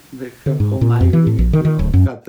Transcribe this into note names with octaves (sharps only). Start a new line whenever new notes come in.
D3
G#2
A#2
F2
E3
A2
A#1
D#3
D#3
D1
F#2